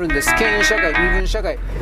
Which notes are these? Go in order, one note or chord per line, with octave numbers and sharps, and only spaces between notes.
D#4
B2 E4
D#4
D#4
E4
B2 D#4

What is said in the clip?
んです。権威社会身分社会、